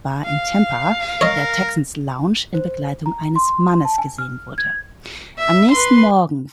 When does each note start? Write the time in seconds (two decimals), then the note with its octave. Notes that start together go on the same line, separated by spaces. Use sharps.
0.25 F5
1.21 A#4 C#5 D#5
2.54 C5
3.06 A#5
3.36 C6
3.85 A5
3.98 G#5
4.18 F6
4.58 G#6
5.38 E5
5.71 B4 C6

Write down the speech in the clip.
Bar in Tampa, der Texans Lounge, in Begleitung eines Mannes gesehen wurde. Am nächsten Morgen